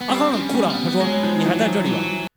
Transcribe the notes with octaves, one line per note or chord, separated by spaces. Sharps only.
B3
G3 C4
D4
C#4
G3
A#3
B3
F#3 G#3
F3
E3 F#3
F3
G3
E3 F#3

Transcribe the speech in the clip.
阿康很酷的，他说你还在这里吧？